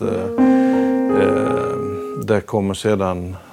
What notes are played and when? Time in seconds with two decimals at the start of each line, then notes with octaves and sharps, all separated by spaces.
0.02 A#3
0.38 C4
0.73 A#4
1.09 G#4
1.45 G#4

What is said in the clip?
Eh, eh där kommer sedan